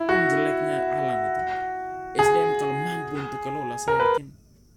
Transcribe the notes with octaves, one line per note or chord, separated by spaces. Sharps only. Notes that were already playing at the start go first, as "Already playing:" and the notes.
Already playing: E4
F#4
G#4
A#4
B4